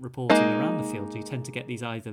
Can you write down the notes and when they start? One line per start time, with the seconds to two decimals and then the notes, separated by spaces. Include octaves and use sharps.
0.30 G#3 A#3 D#4